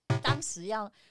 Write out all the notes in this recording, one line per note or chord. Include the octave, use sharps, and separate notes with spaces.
A2 C3
A2 C3